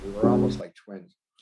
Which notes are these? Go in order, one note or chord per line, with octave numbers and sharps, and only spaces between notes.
B2 G#3 C#4 F#4